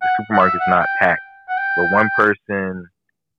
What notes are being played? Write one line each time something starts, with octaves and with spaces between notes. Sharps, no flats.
F#5
F#5
E5
F#5
G5
F#5
G5